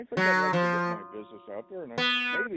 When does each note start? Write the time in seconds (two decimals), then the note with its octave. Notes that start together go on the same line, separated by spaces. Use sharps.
0.17 F#3
0.53 F3
1.98 B3